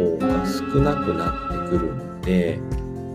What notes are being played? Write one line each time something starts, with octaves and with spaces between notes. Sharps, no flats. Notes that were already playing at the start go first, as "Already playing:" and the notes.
C4 C#4 G#4 F#5 E6